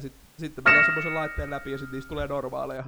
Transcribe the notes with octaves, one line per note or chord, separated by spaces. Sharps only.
D#6 F6 A#6 C#7 E7